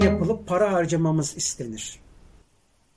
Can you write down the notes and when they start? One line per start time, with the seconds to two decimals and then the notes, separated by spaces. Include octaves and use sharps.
0.01 E2 G3 G#3 D#5 C7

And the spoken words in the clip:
yapılıp para harcamamız istenir.